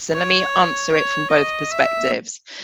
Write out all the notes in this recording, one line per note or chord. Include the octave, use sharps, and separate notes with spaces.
C#5
C#5
D#5
E5